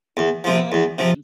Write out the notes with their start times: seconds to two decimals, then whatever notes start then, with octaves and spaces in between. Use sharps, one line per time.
0.17 E2
0.44 C3 F3
0.72 E2
0.98 C3 F3